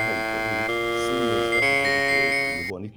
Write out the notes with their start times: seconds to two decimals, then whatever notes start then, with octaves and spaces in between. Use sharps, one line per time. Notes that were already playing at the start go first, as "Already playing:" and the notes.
Already playing: A2 C7
0.68 A#2
1.52 C7
1.62 C#3 C#7
1.85 A#6
2.08 C7
2.32 C#7